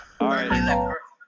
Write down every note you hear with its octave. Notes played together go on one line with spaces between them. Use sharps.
F#3 A3 C#4 G#4
B1 A2 F#3 B3 A5
B4 C#5 F5 G5 A5 A#5